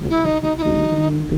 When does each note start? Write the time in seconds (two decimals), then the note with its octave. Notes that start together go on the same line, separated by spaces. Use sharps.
0.09 E4
0.25 D#4
0.42 D#4
0.57 E4
0.62 D#4